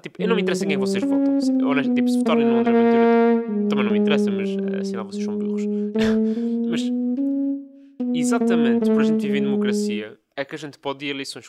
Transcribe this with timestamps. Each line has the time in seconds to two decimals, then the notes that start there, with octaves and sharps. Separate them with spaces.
0.19 F#3
0.61 G3
1.02 C#4
1.42 C4
1.84 B3
2.26 A#3
2.66 A#3
3.49 G#3
3.90 G#3
4.30 G3
5.13 G#3
5.95 A3
6.36 A#3
6.76 B3
7.17 C#4
8.00 B3
8.41 A#3
8.81 A3
9.23 G#3